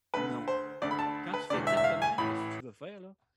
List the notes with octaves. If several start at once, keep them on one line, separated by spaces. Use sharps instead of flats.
D2 D3 B4
C5
D2 D3 D5
B5
A5
B4
E1 E2 D3 D5
E5
E5
F5
G#5
A1 A2 E3 B5